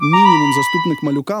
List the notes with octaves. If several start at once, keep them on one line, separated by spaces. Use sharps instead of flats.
D6
A#5
B5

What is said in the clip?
мінімум, заступник малюка